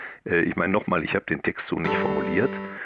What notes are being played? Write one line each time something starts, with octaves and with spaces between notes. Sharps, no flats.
G2 A4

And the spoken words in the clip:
Äh, ich meine nochmal, ich habe den Text so nicht formuliert,